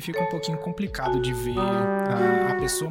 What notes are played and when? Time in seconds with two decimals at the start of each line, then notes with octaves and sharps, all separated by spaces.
0.14 A4 C#5 A5
1.03 F#4 G#5 A5
1.57 G3 A#5 D#6
2.18 F#4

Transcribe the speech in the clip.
fica um pouquinho complicado de ver a, a pessoa